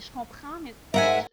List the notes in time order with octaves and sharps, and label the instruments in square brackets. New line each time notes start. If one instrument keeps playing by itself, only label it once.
[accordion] G#2 E5 [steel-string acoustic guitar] A#4 F#5 G#5